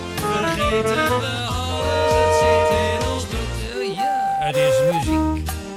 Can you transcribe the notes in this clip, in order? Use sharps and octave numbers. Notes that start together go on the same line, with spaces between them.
G#4
E4
D5
A3
A3
D#4
B3
A#4 D#5
G4
G5
C5
G#5
D#4